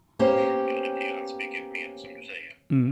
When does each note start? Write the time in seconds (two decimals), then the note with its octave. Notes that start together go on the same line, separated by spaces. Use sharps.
0.19 A#3 B3 C#4 G4 C5 C#5